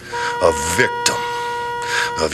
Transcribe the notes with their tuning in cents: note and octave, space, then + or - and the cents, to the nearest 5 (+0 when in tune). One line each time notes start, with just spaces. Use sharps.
A#4 +45